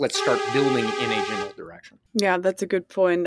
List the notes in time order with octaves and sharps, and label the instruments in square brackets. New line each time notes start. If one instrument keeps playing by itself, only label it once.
[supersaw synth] G4 G#4